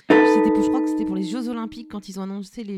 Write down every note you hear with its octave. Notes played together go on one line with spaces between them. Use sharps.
D#4 A4 B4